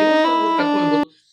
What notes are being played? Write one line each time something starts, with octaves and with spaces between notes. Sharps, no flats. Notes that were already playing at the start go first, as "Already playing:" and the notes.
Already playing: D#4
E4
D4